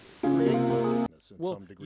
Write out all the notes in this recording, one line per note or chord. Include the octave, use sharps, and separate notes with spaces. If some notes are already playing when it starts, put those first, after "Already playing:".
C#3 F4
A#3
C3
F4
A#3
G#4